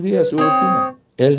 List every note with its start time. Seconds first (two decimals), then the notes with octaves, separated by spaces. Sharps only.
0.12 B4
0.38 C4 C#5 D#6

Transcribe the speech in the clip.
día, su rutina. Él